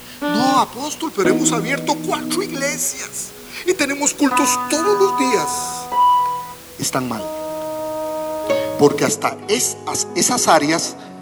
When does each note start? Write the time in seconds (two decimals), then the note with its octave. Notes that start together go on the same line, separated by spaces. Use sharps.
0.22 D4
1.25 E3 B3 D#4
4.31 B3
5.92 B5
7.19 D#4
8.50 C#5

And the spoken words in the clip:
No, apóstol, pero hemos abierto cuatro iglesias y tenemos cultos todos los días. Están mal. Porque hasta esas áreas